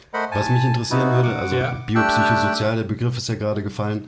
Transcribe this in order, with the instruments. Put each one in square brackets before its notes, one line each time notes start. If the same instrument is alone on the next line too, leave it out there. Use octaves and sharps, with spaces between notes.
[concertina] A3 A#4 C5 D#5 F#5 B5
G#5 A5
B3 D#4 E4 F#4
F#5 D6
A3 D4 G4 G5 E6 F#6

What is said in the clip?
Was mich interessieren würde, also ja. biopsychosozial, der Begriff ist ja gerade gefallen.